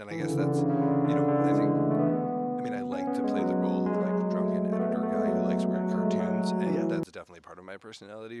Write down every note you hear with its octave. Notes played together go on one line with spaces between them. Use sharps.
E3
D3
C#3
D3
C#3
C#3
D3
D3
C#3
D3
E3
G#3
A3
A3
B3
C#4
B3
G#3
F#3
G#3
F#3
G#3
A3
A3
B3
A3
A3
G#3
F#3
F#3
A3
G#3
F#3
E3